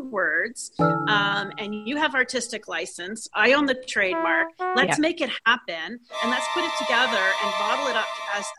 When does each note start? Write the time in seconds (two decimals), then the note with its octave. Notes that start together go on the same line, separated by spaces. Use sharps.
0.79 D3 E3 D4 G#5 E6 F6
4.12 E4
4.60 F#4
6.14 D#5 E5 A5 A#5 C6 D6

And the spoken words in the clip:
words. Um, and you have artistic license. I own the trademark. Let's yeah. make it happen and let's put it together and bottle it up as